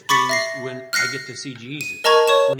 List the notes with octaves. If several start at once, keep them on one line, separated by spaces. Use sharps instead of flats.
B5 C#6 D6 A6 B6 C#7
E5 A#6 C7
F6 F#6 A#6 C7 C#7
D#7
A#4 D#5 A5 A#5 C#6 G#6
C#5 C#6 E7